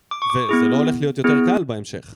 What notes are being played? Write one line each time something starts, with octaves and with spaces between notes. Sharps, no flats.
D6
C#6
D6
B3 E4 G#4
B3 E4 G#4